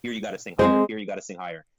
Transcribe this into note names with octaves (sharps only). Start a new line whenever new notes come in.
G#3 C4 G#4 C5